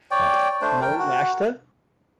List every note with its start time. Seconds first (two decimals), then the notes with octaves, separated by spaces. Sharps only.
0.11 C#5 D5 G5
0.62 A3 D4 C5
0.82 A#4 G5
0.99 F#4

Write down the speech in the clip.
É. Não gasta